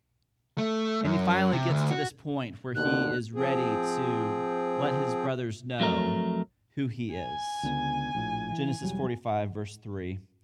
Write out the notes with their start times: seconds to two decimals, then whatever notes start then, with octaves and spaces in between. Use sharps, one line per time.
0.58 A3
1.05 F#2
1.52 C3
1.70 D2
1.91 F#4
2.75 D#2 B2 D3 F#6
3.35 F3 C4 G#4
5.80 F2 F#3 A3 A#4
7.13 G#5
7.63 C#2 D3 B3
8.15 A#1 A2
8.51 E3
8.83 E1 F#3 G3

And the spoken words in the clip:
And he finally gets to this point where he is ready to let his brothers know who he is. Genesis 45, verse 3.